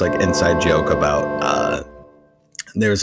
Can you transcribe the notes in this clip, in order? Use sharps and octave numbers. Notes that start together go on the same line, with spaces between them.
D2 G2 A3 C5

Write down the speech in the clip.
like inside joke about uh, there's